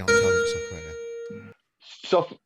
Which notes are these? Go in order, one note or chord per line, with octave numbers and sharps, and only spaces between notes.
A#4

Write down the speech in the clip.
on telly for Soccer AM. So